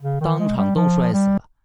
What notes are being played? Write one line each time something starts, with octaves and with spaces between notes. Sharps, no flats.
C#3
D#3
G#3
G3
F3
G3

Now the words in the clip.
当场都摔死了，